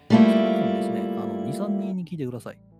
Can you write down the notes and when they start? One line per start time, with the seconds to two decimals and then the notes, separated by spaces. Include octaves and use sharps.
0.10 G3 A3 A#3 E4 F4